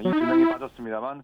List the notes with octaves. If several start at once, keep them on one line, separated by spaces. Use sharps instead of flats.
F#3
D#4
E4